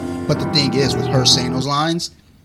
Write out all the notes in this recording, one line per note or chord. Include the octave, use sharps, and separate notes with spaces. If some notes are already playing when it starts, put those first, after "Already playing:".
Already playing: G1 F2 C3 F4
G#1 G#2 E3 G3
E1 E2 B2 G#3 F#4
G4
G4
A4
E2 C#3 E3 G#3